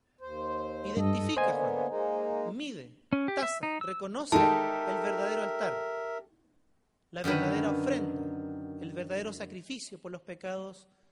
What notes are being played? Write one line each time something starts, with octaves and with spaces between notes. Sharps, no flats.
D#2 C5
G2 A4 D#5
D3 A#3 B3 C5 D#5 G#5
G#3 A#3 D#4
C#4
G4
E5
D#4
E6
D#3 G#3 D#4 G4 A4 A#4 E5 A5
F#2 D3 D#3 B4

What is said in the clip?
Identifica, Juan, mide, tasa, reconoce el verdadero altar, la verdadera ofrenda, el verdadero sacrificio por los pecados